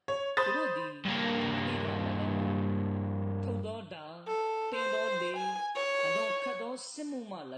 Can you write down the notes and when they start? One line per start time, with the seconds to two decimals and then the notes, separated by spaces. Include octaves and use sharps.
0.08 C#5
0.37 C5 B5 D#6 A6
1.05 G2 A#3
4.28 A4
4.75 C5
5.37 G#5
5.76 C#5